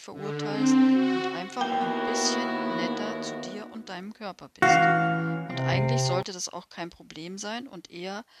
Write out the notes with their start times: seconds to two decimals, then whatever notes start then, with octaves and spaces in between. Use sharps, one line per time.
0.12 D3
0.48 C4
0.92 F#4
1.61 D#3 A#3 B3 E4 F#4 G5
4.62 E3 C#4 F#4 F5
5.49 C3 C4